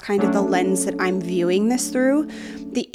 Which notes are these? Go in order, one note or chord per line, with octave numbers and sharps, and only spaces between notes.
F#3 A3 C#4 D4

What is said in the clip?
kind of the lens that I'm viewing this through. The